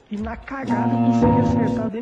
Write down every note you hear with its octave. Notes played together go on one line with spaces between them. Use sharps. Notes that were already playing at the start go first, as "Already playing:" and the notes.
A#2 B3 A#5
G#1 B4 A#5